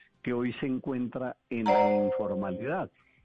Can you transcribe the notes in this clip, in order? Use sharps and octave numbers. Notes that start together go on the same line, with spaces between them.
C5 D5 F#5 A#5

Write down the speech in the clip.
que hoy se encuentra en la informalidad.